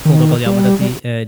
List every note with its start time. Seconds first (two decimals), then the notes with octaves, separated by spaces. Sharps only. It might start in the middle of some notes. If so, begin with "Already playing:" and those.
0.05 D#3
0.46 G3
0.81 G3